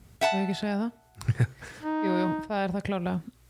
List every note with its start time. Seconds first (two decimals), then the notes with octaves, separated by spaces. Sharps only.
0.21 E5 F#5 A5
1.82 D#4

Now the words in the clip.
hefur ekki segja það? jú, jú, það er það klárlega.